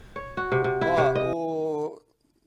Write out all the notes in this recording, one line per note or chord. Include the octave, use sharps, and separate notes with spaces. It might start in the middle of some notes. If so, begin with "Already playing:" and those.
C#5
F#4
C3
C3
E4
C3
D#5